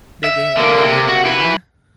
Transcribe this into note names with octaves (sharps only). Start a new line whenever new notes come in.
E5
D3 A#3
C3
F#4
E4 B4